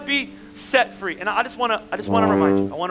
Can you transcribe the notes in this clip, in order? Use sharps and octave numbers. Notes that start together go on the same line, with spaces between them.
G2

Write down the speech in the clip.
be set free. And I just want to I just want to remind you. I want